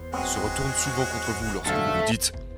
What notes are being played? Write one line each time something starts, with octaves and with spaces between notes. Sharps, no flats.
F#3 G#3 B3 C4 F#4 C#5
B1 D3 A4 E5 F5